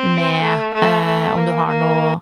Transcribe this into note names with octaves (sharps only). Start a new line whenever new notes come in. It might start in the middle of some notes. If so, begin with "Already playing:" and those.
Already playing: C4
A3
A3
A3
A#3
A#3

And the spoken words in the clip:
med eh, Om du har noe